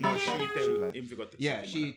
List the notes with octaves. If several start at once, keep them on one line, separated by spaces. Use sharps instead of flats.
F#3
G4
A#3
G#4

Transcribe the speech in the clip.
no, she and tell shit like- him to go to Yeah, suck she man.